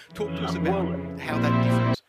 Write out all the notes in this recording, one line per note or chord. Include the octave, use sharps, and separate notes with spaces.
F2 C#3 E3
A#1 A#2 G3 C4 E4